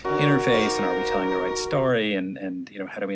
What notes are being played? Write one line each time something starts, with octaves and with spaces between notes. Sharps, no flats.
D3 C#4 F#4 A#4
A#3 D#4 C5